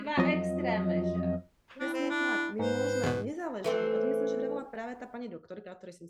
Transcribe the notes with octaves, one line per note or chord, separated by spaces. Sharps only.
F2 F3 F#3 D#5
D4 E4
C4
D4
G#2 B4 C5
E2 B2
E3 A3 C4